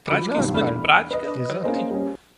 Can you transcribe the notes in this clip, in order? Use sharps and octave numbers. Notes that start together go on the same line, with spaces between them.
F3 F#4 B5 D6
B1 G2 D#3 C6
E2 A3 D4 B5 F6
B4 D#5
A#3 C#4 G#4 C5 D#5
G3 C#4